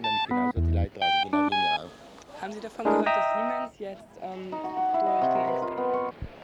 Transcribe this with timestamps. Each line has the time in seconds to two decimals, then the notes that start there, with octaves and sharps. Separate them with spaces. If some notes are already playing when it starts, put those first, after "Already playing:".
0.04 A5
0.31 B3
0.57 E2
1.02 G5
1.33 D4
1.52 G#5
2.85 G#3 A3 D4 E4 G#4 A#4
3.06 D#5 E5 G5 A#5 D#6 E6
4.52 D#4
4.64 F#4
4.77 F#4
4.94 E4
5.06 D#5
5.21 C3
5.35 A#4
5.48 B4
5.62 F4
5.77 B3
5.94 C#6